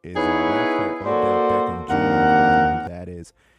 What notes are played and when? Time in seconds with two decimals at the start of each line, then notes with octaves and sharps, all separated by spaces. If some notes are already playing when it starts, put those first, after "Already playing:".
0.15 B3 D#4 E4 G#4 B4 C#5
1.06 A#3 F#4 A4 C5 D5
1.89 D#2 C4 D4 A#4 F#5